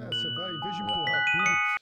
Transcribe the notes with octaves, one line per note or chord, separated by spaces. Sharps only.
F#6 F#7
D#6
G#5
G#5 F#7
B6
F#6
D#7
D#6
C#7